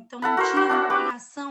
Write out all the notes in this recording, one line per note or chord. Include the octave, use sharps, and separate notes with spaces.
E4 A4 F#5 B5
F#4 A#4 C5
F#4
D4 E4 F#5
G4 B4